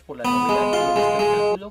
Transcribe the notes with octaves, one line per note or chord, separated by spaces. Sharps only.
B3
G#3
F4
G#3
G#3